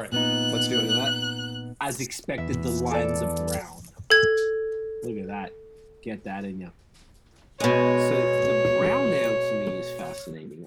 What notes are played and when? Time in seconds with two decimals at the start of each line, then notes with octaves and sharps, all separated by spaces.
0.12 A#2 B3 D#4 F#6
2.38 E2 E5
2.91 A4 D5
4.10 A4 G#6
7.60 B2 G#3 C#5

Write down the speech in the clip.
right, let's do Look it. at that. As expected, the lines are brown. Look at that. Get that in you. So the brown ale to me is fascinating.